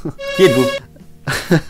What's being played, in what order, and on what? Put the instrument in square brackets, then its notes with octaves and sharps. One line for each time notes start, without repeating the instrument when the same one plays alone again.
[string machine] C#5